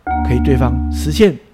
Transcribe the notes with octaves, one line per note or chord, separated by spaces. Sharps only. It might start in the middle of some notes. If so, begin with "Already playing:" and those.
D2 A#3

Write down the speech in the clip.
可以对方实现